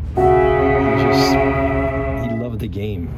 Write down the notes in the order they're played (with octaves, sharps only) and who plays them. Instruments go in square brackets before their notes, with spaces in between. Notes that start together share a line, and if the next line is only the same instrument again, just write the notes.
[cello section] C#3 [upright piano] F#4 [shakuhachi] E5